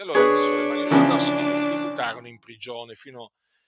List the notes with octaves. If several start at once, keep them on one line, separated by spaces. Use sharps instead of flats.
D4 G#4 B4 C#5
C#3 E3 F3